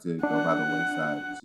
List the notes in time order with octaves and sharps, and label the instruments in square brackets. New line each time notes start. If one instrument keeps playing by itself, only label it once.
[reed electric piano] D4 [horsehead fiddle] F#5